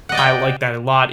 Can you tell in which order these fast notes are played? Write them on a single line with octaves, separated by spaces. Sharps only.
F#5 D#5 D5 G5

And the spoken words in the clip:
I like that a lot.